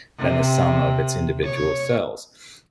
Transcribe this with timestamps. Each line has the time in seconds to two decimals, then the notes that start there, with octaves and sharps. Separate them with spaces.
0.19 C3
1.44 C#5